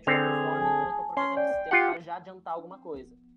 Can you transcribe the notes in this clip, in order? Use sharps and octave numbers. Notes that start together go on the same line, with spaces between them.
D3 C4 G#4 F7
G#5 A5
C#4 C6
D5 G5
F4 G4 F#5 C#7